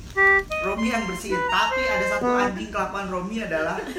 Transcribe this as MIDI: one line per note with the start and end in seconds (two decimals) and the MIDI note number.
0.17 0.37 67
0.51 0.74 75
0.78 1.18 84
1.31 1.47 71
1.49 1.69 82
1.71 2.17 72
2.22 2.46 59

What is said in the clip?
Romi yang bersihin. Tapi ada satu anjing kelakuan Romi adalah